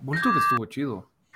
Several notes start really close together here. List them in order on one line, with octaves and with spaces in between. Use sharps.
A#6 G6 G#6 D6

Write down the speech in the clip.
Vulture estuvo chido.